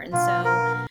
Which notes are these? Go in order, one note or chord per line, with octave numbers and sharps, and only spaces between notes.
B2 F#3 A#3 D4 F4
A#4